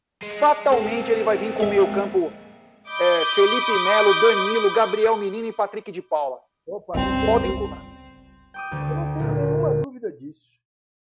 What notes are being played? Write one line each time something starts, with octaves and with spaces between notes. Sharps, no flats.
G#3
A#3 C4 A4
G#3 E5
D#5 B5 D6 D#6 G6
G1 C#2 G3 C4
G5 D6 D#6
D2 D3
F1 A#2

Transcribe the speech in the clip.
fatalmente ele vai vir com o meio-campo é, Felipe Melo, Danilo, Gabriel Menino e Patrick de Paula. Opa, não Podem dúvida. cobrar. Eu não tenho nenhuma dúvida disso.